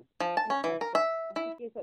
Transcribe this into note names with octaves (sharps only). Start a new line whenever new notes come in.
F3
A5
C#4
E3
A#4
E5
E4